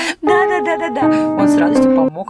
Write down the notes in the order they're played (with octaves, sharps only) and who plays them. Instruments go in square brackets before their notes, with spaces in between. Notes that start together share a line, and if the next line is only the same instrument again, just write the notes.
[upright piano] G#4
D#4
D4
C4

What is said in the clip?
Да, да, да, да, да. Он с радостью помог.